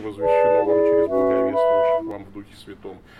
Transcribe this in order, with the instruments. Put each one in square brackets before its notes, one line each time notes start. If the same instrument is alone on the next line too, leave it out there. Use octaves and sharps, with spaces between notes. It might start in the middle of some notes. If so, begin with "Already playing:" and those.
[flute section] G#4 B4 D5 A5
E4 G#4 D5
C#4 F#4 B4 E5
B4 E5 B5
E4